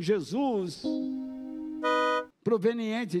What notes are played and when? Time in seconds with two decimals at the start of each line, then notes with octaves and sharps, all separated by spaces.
0.84 C4 D#4
1.84 B4 D#5